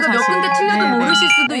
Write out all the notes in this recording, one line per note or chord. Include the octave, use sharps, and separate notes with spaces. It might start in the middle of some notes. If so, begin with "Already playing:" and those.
Already playing: G#6 B6
G#5
G#5
F6
F6 F#7
F7
D7